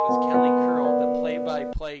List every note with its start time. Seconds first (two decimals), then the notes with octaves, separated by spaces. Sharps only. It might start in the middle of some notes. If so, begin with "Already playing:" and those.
Already playing: A#4 D#5 G#5 C6
0.09 B3
0.34 B3
0.84 A#4 D5 F#5